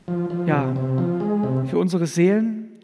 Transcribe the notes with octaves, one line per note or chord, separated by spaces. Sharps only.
F3
F3
C3
C3
F3
G#3
C3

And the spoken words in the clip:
ja, für unsere Seelen,